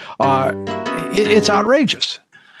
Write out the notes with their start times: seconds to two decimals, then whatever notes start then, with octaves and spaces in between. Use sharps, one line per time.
0.22 G2 G3
0.67 A#3 E4 F#4 E5
0.86 B3 C#4 F#4 C#5 D#5 E5
1.24 G2 G#3 A5
1.44 G#3 G#4